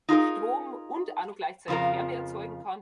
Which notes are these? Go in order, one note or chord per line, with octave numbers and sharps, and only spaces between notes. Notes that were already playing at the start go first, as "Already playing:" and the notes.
D#4 F4 G#4 A#4
F2 C#3 F3 F4 A#4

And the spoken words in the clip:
Strom und auch noch gleichzeitig Wärme erzeugen kann.